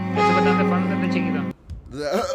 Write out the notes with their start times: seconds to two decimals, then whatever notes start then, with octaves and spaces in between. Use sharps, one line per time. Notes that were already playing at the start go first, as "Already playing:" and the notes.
Already playing: G#2 F#3 C4
0.16 G#4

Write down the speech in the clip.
Él supuestamente fan idea. desde chiquito.